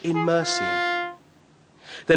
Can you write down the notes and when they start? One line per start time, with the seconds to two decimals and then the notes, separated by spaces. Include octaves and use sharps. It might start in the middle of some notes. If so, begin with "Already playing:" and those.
0.14 G#4
0.43 F4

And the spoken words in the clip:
in mercy. The